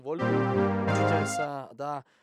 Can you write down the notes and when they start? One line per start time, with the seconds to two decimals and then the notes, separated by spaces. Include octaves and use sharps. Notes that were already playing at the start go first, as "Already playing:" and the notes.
0.18 A#2 G3 C4 G4
0.53 G2 G3 A#3
0.87 G#2 D#3 G3 C4 F5